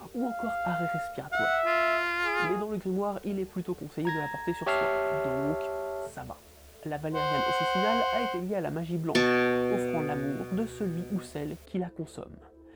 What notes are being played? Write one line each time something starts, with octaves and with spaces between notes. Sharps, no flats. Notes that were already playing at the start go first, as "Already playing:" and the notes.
F5
E5 F#5
F4
G#4
A#5 G#6 A#6
G4 C#5 E5 A5 F6 C7
C5 F#5
B2 A5 C#6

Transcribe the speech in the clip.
ou encore arrêt respiratoire mais dans le grimoire, il est plutôt conseillé de la porter sur soi, donc ça va. La valériane officinale a été liée à la magie blanche, offrant l'amour de celui ou celle qui la consomme.